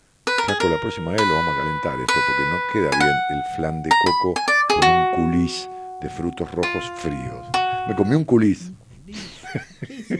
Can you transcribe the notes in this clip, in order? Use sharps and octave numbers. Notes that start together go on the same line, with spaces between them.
B4
A#4
G#4
A#4
B4
B4
G#5
F#5
A#5
B5
G#5
D5
G#4
F#4
F4
F#4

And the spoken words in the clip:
flaco, la próxima vez lo vamos a calentar esto porque no queda bien el flan de coco con un culis de frutos rojos fríos. Me comí un culis.